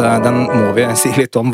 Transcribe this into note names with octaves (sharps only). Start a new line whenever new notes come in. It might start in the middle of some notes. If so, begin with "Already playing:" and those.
Already playing: F#2 E3 G#3
B4 D5
B4 D5
D4 F#4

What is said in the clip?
eh, den må vi si litt om.